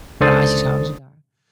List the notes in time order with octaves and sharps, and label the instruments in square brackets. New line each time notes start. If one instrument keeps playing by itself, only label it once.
[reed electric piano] C#2 D4 A4 C5 D#6 A6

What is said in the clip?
Praatjes houden ze daar.